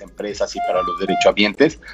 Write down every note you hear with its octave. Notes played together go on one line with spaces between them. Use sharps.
F5
D6
F5